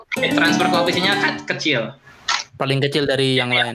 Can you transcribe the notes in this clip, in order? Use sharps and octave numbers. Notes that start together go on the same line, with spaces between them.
E2 C4
D4
D3 F#3 A3 E4
F#4
E2 C4
D4
E4
D3 A3
G4